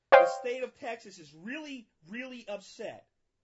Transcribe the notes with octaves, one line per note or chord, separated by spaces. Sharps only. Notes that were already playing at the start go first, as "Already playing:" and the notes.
C5 C#5 D#5 F5 G5